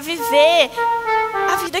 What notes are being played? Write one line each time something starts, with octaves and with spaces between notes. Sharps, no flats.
A#4
A#4
A4
G4